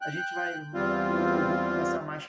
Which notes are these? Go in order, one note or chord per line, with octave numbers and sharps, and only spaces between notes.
G5 F#6
E2 G3 C4 F4